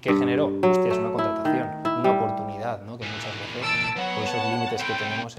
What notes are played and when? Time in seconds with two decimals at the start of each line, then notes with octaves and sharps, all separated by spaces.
0.08 G2
0.63 F#3
0.90 A3
1.18 E4
1.45 D#3
1.85 E4
2.04 G3
3.02 A#2 E3
3.62 A5 E6 D7
3.96 F#3 B3 C#5 F#5
4.27 A5
4.80 C4 E4 G5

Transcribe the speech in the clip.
qué generó? Hostia, es una contratación, una oportunidad, ¿no? que muchas veces, por esos límites que tenemos